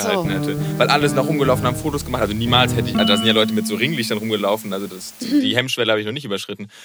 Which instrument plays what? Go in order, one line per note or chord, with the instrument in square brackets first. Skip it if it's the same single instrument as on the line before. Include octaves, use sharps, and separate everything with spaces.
[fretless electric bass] D3
D#3 G3
D3 G#3
D#1 C#2 G#2 D#3
D#1
E2 G#2 B2 D#3
[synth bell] A3 F#7